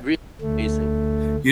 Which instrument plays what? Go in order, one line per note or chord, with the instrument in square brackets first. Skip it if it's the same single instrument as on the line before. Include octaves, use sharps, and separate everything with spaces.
[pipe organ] D2 A3